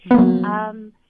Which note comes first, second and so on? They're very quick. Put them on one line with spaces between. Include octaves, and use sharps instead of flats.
B3 A#3 F#3